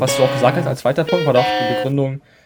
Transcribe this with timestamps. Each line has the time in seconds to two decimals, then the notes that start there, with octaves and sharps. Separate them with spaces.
0.09 C3 C#5
1.09 A#4
1.36 C5 F#5